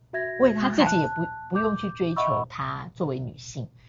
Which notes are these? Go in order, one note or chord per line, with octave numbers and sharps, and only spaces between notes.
F#4 E5 G#6 A#6
A5 F#6
D6 G6
D#5 E5 F#5 B5 C#6 E6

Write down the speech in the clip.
为他，他自己也不不用去追求他作为女性